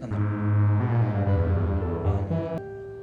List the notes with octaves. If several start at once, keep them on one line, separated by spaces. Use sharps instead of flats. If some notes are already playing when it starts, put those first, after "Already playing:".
G#2
B2
A#2
G#2
G2
G2
E2
G2
E2
G2
E2
G2
E3